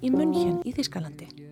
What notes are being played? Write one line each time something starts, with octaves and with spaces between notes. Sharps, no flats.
F#3
F4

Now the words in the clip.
í München í Þískalandi.